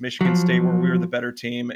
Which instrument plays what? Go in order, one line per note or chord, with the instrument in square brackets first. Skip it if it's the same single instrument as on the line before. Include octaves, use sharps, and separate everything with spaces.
[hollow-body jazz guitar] F3 F#3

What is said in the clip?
Michigan State where we were the better team,